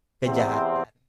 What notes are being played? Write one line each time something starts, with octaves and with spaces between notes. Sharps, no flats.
E2 C3 C4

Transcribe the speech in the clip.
kejahatan